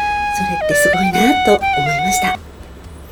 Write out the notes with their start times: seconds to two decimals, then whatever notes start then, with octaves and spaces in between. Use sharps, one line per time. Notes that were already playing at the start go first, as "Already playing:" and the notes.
Already playing: G#5
0.61 D#5
0.71 D5
0.93 F#5
1.03 G5
1.13 F#5
1.61 G5
1.73 F#5
1.86 F5
1.99 F#5